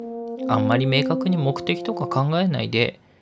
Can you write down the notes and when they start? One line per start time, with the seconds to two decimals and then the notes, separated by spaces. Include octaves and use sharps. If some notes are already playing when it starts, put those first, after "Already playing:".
Already playing: A#3
0.38 C4
0.81 C4
1.24 F3